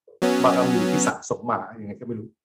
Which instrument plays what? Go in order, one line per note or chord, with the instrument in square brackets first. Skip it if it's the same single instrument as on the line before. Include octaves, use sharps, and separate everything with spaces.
[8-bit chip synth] F#3 B3 C#4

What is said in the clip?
บารมีที่สังสมมาอย่างไงก็ไม่รู้